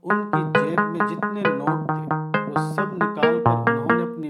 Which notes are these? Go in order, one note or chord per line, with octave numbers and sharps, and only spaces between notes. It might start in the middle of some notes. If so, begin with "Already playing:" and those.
G#3
D#3
G#3 B4
G#3
G#3
G#3
G#3 B4
D#3
D#3
D#3
G#3 C5
D#3
G#3
G#3
A#3 A#4
A#2
A#3
A#3